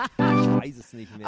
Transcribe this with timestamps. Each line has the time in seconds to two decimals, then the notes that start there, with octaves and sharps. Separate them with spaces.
0.19 B2 G3 B3 D4 A5
0.32 D6